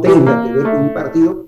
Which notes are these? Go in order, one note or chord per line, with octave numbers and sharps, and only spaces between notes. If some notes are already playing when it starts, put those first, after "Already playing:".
E3
A#3
A3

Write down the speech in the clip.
tenga que ver con mi partido